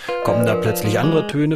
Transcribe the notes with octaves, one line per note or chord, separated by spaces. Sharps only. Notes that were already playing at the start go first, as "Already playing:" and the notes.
F4 B4
D#5
F3 D4 D5
B4
F3
A#4
F3
F3
G#3 G#4